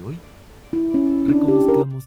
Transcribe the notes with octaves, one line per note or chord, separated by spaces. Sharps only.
E4
C#4
D4
G4
A#4